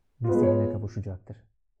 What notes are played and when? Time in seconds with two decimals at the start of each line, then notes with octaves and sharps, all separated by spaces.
0.24 F4
0.29 B3
0.34 G#3
0.38 G#4
0.43 C#5